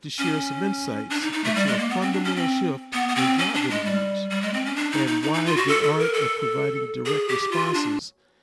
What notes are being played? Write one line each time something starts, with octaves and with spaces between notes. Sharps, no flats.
C#4
D4
D#4
D#4
A3
G3
G#3
A#3
B3
C4
D4
C#4
C4
B3
B3
C4
C#4
D4
G#3
G3
G3
G#3
C4
C#4
D4
D#4
D#4
D#4
D#4
F4
F#4
A4
A4
A#4
A4
G#4
G4
F4
D4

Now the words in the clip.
to share some insights into a fundamental shift in job interviews and why the art of providing direct responses